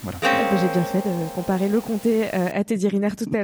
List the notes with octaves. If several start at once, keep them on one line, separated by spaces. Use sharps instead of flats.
G#3 A#3 C4 C#4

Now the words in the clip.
Voilà. Eh ben, j'ai bien fait de comparer le comté euh, à Teddy Riner tout à